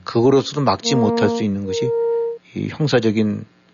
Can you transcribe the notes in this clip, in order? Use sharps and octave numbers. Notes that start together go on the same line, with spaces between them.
A#3
A#4